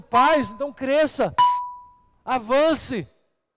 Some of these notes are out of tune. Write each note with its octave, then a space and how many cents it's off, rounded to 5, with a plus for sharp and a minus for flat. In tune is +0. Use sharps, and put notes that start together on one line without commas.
B5 +40
B5 -5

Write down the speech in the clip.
paz, então cresça. Avance.